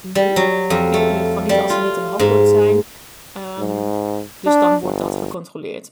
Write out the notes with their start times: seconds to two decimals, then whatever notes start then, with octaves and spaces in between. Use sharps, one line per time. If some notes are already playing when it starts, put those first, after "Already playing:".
0.15 G3
0.36 F#3
0.70 F2
0.94 A3
1.49 G3
1.70 F4
2.19 G#2
3.58 G#2
4.46 D4
4.84 G1